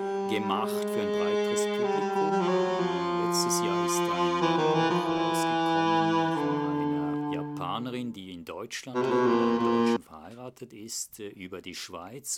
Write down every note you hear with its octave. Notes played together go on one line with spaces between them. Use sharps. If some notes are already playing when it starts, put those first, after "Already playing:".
Already playing: G3
G#3
G3
G3
G3
G3
F3
F#3
F3
E3
D#3
E3
F3
E3
D3
B2
C3
B2
A#2
A#2